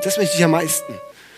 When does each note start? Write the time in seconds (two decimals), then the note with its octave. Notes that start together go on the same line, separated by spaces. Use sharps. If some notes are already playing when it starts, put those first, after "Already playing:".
Already playing: D5
0.54 C#5